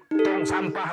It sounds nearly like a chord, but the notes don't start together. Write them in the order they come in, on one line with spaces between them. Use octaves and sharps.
D#4 G4 A4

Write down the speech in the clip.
tong sampah